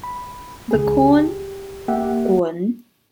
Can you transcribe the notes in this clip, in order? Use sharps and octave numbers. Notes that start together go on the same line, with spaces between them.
B5
C#2 G#4
G4
A#3 G4 E5 F#5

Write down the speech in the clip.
，the coin 滚